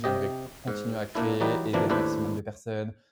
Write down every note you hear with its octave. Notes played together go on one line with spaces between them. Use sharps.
C3 G4 D#5
G#2
A#2 A#3 D4 E4
E3 F#3 G3 D#4 B4 D5
B2 D3 E3 F3 A#3 D4
D#2 A2 D4 E4 B4 C5